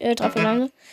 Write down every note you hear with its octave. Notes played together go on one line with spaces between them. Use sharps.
F#2
E3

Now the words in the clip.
Äh, drei verbleibende.